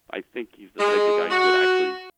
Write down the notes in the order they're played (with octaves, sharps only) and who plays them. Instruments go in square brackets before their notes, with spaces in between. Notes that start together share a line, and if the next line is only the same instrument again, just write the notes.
[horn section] G#3
F#4